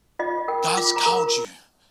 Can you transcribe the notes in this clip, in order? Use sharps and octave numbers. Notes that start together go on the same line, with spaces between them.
F4 D#5
A#4 G5
F4 D6
A#5
A#4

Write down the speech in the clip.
God's called you,